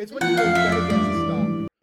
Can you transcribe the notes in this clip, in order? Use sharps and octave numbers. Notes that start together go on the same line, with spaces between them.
F3 F#5
F5
F2
E5
F2 D5
G2 D5
E3
G2